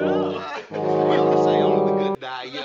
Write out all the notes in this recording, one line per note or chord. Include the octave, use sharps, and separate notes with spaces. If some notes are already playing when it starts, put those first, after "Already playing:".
Already playing: G2 D#3 F#3
G#2 D#3 F#3
G3